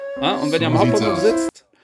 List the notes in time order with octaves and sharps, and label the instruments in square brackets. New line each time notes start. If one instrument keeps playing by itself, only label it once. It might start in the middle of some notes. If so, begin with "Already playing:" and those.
Already playing: [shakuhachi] C#5
[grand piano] C4
[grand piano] E4 [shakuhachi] D5
[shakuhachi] C#5
[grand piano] F4 [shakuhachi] C#5
[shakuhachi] C#5
[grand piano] E4 [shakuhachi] C5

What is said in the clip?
Ja, und wenn so ihr am Hauptbahnhof sitzt,